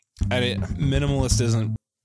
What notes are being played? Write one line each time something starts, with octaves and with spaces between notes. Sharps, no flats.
G2
F2
F2
F2
E2
F#2
G2
A2